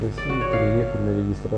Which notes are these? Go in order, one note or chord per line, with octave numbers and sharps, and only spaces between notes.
D5
F#4
C#5
F5